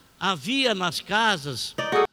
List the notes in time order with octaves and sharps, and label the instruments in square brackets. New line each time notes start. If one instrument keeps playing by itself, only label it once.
[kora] D#4 D5
[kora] F#4 A4 [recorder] G#4